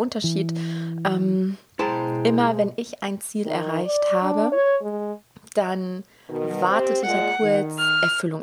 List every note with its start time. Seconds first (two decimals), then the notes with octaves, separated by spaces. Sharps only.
0.24 E3
1.79 G#2 B2 G#3 E4 C5 G5 A5 A#5
3.46 D#3
3.86 D5
4.22 D4
4.52 C#5
4.82 G#3
6.30 B2 D#3
6.69 C4 G4
7.04 A#2 G#3 F#5
7.42 D#3
7.78 F6